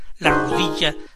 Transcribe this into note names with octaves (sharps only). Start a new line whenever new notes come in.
D4 D#4 F#4 G#4 B4 C5
D#4 F4 G#4 A#4 G#5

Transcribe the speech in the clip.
la rodilla